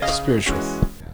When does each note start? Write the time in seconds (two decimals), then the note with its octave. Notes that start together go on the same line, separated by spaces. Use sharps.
0.02 C#3 D#5 F5
0.46 E3 G#3 C#4 F#4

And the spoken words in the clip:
Spiritual.